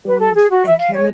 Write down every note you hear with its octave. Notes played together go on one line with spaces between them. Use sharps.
B4
A4
G#4
F#4
E5
F5
C#5